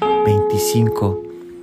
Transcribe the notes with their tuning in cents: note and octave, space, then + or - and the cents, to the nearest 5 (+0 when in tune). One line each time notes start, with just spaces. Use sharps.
G#4 +35